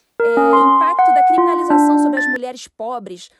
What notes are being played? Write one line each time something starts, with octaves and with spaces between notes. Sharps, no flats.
A#4
C#4
C6
F#5
F4
D4
A6